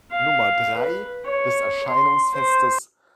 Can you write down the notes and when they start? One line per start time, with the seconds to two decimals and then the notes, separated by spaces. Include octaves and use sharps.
0.11 F5
0.77 B4
1.25 C#5
1.88 C6
2.34 C5